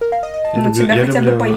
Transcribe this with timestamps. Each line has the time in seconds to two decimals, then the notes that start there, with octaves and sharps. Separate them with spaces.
0.01 A#4
0.12 F5
0.23 D#5
0.34 D#5
0.45 A5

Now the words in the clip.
Я Ну, люблю- тебя я хотя бы люблю по его.